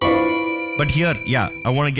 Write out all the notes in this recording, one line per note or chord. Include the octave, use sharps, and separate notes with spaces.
D4 E4 F4 B4 C5 B5 C#6 D7